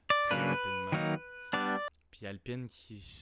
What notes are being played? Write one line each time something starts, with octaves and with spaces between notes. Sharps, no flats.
D5
C#3 F#3 A#3 D4 B4
D#3 F#3 A#3 D#4
G3 B3 D4 D5